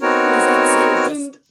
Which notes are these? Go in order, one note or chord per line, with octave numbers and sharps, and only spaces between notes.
B3 C4 D#4 F#4 A#4 C#5